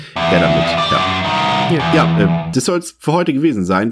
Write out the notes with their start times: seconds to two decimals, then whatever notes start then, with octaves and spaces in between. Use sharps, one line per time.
0.16 E2
0.77 G3 D5
0.95 F#2
1.24 C2 D#3
1.80 E2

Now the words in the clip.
her damit. Ja. Ja, ja äh, das soll es für heute gewesen sein.